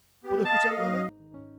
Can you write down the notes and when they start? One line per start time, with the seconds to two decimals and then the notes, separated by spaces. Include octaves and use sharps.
0.24 B3 G4
0.45 D#5 F5 A5
0.66 A4
0.78 F#3